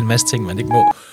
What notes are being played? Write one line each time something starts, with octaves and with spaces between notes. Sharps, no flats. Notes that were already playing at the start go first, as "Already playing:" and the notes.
Already playing: B5
D#4
F#4
D#4
G#5